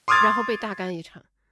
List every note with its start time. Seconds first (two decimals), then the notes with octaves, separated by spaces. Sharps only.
0.08 C6 D6 D#6 F6 G#6 A6